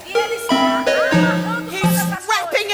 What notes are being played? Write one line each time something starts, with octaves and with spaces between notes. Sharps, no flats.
A#4
C4 E5 B5
B4 C#5 D#5
F3 D#4 C#5
F3